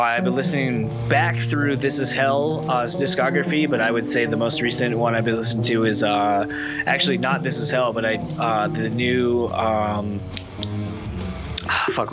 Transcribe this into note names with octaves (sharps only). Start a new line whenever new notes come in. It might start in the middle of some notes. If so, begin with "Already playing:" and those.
F#3
F3
D#3
D3
A#2
B2
D3
D3
B2
A#2
B2
D#3
F3
F#3
F3
F3
D#3
D3
B2
D3
D3
D#3
B2
D3
B2
B2
A#2
A#2
B2
D3
F3
F#3
F3
D#3
D3
B2
B2
F3
D#3
F3
D#3
B2
F#2
G#2
F2
F#2
F2